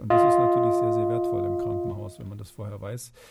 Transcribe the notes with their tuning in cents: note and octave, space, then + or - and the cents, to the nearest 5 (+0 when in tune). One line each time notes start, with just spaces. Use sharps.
F4 +0 D#5 +20